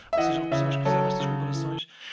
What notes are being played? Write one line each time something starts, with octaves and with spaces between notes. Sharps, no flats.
E5
E3 D#5 F#5
C#3 C#5 E5
F#3 A4 C#5
C#3
E3